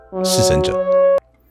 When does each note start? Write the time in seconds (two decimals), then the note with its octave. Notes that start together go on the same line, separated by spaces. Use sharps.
0.13 F#3
0.71 C#5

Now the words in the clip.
弑神者。